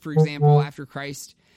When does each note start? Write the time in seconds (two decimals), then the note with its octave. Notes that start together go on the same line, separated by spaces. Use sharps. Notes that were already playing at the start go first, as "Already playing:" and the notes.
0.16 D#3
0.39 D3